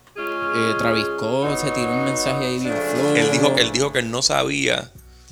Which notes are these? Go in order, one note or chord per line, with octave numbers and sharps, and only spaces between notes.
G#3 C#4 F4 G#4
F#3 B3 D#4
C#3 F3 A3 D4